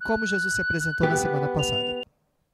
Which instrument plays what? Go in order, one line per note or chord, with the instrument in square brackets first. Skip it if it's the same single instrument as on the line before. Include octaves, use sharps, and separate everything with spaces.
[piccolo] F#6
[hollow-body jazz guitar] B3 G4
[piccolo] F7